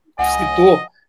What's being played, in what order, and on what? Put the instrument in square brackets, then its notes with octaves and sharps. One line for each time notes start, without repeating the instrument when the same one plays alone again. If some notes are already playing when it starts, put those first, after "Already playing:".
[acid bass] C#2 [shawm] D#5 [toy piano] F#5 [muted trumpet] G#5